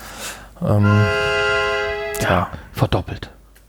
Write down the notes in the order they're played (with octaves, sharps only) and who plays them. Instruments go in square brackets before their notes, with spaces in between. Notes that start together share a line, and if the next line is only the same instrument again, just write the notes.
[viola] G#4 E5 [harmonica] C5 F6